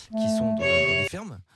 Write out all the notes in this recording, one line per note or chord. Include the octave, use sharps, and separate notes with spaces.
A3
C3 C#5